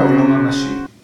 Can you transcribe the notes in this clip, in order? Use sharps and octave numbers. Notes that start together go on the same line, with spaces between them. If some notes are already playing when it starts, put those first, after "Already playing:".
Already playing: C#3 F#4 C5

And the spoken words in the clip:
הוא לא ממשי.